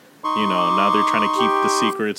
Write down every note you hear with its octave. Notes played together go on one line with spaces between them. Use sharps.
D#4 C6 C#6
D6
G4